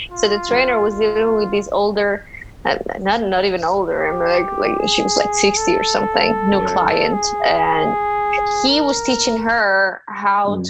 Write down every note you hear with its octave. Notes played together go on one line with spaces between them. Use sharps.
F4
F4
G4
G#4
A4
G#4
A#4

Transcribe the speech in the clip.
So the trainer was dealing with this older, not not even older. I mean, like like she was like sixty or something, new Yeah. client, and he was teaching her how Mm.